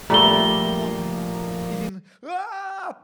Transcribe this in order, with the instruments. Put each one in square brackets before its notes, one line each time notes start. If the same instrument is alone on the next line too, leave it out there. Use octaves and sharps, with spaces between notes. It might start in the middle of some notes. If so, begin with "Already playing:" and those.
[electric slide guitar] F3 A#3 [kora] G3 A4 [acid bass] A3 [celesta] A#5 G7